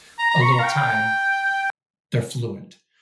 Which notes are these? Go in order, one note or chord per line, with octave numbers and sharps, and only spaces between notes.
A#5
A#5
C#6
A#5
F5
G5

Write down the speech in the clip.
a little time, they're fluent.